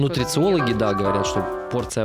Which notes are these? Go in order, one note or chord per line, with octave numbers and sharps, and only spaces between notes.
B4 E5 G5
C4 F#4 C5 D5
F#4
D4 E4 D5 D#5
F#3 C4 F4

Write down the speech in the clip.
нутрициологи, да, говорят, что порция